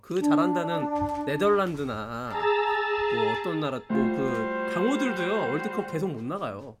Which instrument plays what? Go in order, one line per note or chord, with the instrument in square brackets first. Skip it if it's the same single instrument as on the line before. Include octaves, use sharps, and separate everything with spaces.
[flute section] D4
[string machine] G#4 A5 A#5 E6 A6
[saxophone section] G3 F#4 C5 [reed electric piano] A3 F4